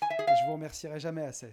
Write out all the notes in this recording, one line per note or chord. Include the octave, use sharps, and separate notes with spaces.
G#5
E5
G#4
F5